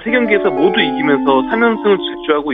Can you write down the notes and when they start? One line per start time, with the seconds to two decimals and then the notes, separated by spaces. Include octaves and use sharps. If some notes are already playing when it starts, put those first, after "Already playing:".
0.08 D4 D5
0.26 E5
0.32 F#4
0.44 F#5
0.56 A4 G#5
0.63 G5
0.80 C4 G#5
1.03 C4 A5
1.27 D#4 A5
1.51 F4 A#5
1.76 D4
1.98 F4